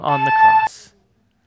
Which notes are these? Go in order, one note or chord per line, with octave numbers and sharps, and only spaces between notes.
A5